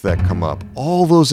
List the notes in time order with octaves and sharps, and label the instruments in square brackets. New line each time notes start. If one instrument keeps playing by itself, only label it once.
[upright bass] F2
F#2
G#3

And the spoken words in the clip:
that come up, all those